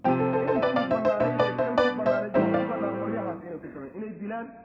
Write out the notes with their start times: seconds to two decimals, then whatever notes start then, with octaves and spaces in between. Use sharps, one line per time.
0.04 C3 F3 C4 G4
0.19 A4
0.33 A4 C5
0.47 A4 C5
0.56 E5
0.62 B4 D5
0.76 D5 F5
0.91 C5 E5
1.05 C5 E5
1.20 B2 B3 D4 C5 E5
1.39 B4 D5
1.58 C5 E5
1.78 B4 D5
2.06 C5 E5
2.34 A2 E3 G3 C4 C5 E5
2.54 D5 F5